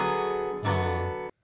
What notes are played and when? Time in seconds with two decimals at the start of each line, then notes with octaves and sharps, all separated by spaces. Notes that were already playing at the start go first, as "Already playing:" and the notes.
Already playing: D3 F#3 B3 G#4
0.65 D3 F#3 B3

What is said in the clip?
啊